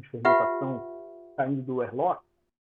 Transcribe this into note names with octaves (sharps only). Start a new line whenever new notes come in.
F4 G4 B4 E5 F#5